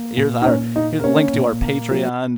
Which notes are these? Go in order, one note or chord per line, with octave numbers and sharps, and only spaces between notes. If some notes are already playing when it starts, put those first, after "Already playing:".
Already playing: A#3
A#2
D#4
A#2 C#4
A#3 D#4 D#5
A#4
A#3 C#4 C#5
A#2
A#3
F#3